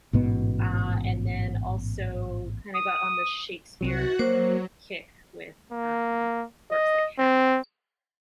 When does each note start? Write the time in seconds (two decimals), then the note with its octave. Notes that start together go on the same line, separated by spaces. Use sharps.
0.13 A1 G#2 B2 B3
2.75 D#6
3.81 C2 C3 F#3 F#4 F#5
4.19 F#3 A#3 C5
5.72 A#3
6.71 D#5
7.19 C4